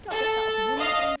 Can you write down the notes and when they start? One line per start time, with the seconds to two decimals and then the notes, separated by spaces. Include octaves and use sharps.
0.12 A4
0.79 D#5 F5